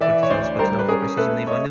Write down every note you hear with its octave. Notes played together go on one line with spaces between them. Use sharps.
E3 D5 E5
C#5
D2 C5 D5
G3 A#4 C5
B4
C#4 G#4 A#4
A3 A4 B4
A3 C#5 D#5